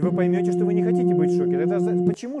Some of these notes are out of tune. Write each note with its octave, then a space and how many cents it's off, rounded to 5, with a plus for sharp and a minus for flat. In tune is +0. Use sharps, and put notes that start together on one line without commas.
F3 +25